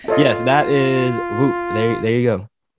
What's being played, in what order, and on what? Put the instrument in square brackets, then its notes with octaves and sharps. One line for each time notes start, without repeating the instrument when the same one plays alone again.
[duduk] F4 [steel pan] A4 C#5 D#5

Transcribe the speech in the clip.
Yes, that is whoop. There, there you go.